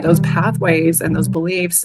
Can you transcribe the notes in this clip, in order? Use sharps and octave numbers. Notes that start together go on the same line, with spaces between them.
B2 D#3 G3
B2 F#3 G3